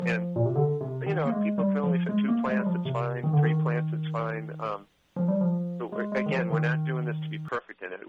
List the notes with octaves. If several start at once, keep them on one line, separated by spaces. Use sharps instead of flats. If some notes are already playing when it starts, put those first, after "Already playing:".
Already playing: F3
A#2
C3
D3
C3
D#3
A#3
G#3
G3
F3
G#3
A#3
G#3
G3
F3
C3
D#3
D3
D#3
F3
G3
F3
G#3
G#3
D#3
F3
D#3